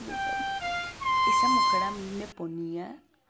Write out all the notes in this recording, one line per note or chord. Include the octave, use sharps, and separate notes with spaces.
G5
F5
C6